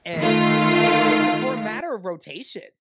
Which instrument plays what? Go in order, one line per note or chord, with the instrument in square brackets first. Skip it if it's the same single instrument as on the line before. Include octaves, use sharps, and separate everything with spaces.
[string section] D#3 A3 F4